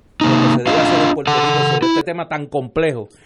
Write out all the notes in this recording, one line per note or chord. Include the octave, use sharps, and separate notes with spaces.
C3 A#3 D#4
D4 F4 D#5 F5
A4 F#5
E4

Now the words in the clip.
lo que se debe hacer en Puerto Rico sobre este tema tan complejo,